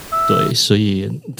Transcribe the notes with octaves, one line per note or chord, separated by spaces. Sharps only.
E5